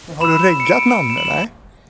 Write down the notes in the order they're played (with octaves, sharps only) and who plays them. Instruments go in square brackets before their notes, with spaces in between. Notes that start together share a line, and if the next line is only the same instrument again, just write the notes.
[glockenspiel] B5 E6 E7
C#7
D7
E7
F#7
E7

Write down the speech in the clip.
Men har du reggat Nanne? Nej?